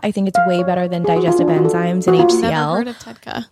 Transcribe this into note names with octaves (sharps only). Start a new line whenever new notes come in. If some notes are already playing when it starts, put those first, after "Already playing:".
F5
C#5
G#4
F#4
F4
D4
F4
F#4
A4
F#4
F4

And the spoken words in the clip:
I think it's way better than digestive enzymes and I've HCl. never heard of TUDCA.